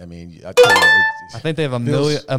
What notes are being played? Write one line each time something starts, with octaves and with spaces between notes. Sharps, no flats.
B4
F5
A5
C6
A5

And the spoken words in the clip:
I mean, I tell you what, it, I think they have a feels- million, a